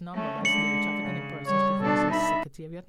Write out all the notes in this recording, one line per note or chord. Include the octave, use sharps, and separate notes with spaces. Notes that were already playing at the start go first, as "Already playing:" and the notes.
A3 C#4
D3 G#3 C#7 F#7
C#3
G3 C#5
B2 D4 A4
D#4 E5 B5